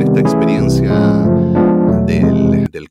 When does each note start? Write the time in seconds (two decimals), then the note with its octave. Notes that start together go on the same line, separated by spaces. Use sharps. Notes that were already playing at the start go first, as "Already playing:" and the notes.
Already playing: C3 D#3 G3 B3
0.25 E3 A3 C#4 E4 G#4
0.58 C2 C3 E3
0.90 A2 F3 G#3 C#4
1.23 F#2 C#3 F3 A3
1.55 F3 G#3 B3 D4
1.88 E2 B2 F#3 A3
2.20 F2 C3 E3 G#3